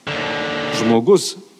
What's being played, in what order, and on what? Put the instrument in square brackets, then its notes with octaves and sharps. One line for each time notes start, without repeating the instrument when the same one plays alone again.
[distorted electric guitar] D#2 D3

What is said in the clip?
žmogus